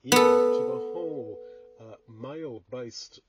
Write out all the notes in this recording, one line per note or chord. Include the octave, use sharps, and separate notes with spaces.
B3 A4